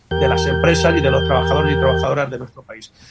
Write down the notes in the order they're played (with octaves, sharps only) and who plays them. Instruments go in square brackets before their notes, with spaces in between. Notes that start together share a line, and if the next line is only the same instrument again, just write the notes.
[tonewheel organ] E2 G4 A#4 G6